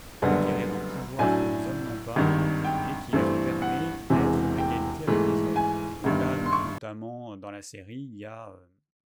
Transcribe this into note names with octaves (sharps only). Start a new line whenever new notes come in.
F#1 F#2 D3 G3 B3
A2 F#3 A3 D4 G#5
G#1 G2 D#3
G5
G2 E3 A3 C4
F#5
E1 E2 C3 E3 G#3
G5
G#2 E3 A3
G#5
G1 G2 D#3
C6
C#6